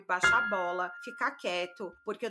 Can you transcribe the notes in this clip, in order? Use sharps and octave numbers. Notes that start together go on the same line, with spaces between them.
F6 G#6 C7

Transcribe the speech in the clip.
baixar a bola, ficar quieto, porque eu